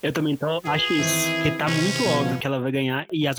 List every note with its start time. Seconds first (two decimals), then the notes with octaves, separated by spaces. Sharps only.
0.65 F4 F#4 G#4 B4
0.99 D#3 E3 C4 E4
1.67 C3 C#4
2.05 B2 F3